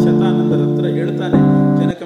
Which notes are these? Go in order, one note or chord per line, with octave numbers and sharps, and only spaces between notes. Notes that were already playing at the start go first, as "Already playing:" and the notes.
Already playing: D3 F3 A3
D3 F3 A3
D3 G3 C4